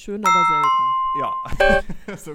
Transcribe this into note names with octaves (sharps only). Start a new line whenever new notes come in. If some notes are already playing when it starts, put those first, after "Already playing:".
A#5 E6 C7
C6
G4 C#5 D5 G5 G6